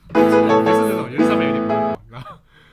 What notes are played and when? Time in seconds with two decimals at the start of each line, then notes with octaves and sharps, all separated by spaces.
0.15 A2 E3 B3 G#4 B4
0.32 G#4 B4
0.49 A4 C#5
0.66 A4 C#5
1.18 A2 E3 B3
1.69 E4 G#4